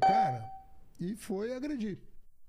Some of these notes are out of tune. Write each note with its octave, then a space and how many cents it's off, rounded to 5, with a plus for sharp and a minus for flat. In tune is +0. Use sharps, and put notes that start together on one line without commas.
G5 -30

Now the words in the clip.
cara e foi agredir